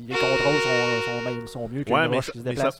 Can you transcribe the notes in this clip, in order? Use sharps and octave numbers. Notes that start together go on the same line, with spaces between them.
F#4 A#4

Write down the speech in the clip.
Les contrôles sont, sont, sont mieux qu'une Ouais, mais ça- qui se mais déplace.